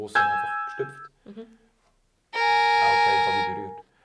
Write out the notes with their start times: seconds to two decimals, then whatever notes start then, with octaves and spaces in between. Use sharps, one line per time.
0.15 G#5 E6 G6 G#6
2.34 A#4 G#5